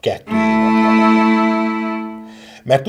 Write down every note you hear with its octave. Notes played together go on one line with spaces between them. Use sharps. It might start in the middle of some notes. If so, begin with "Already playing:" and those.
A3 E4